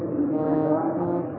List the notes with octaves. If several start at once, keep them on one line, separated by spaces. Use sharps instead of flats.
D#3
F3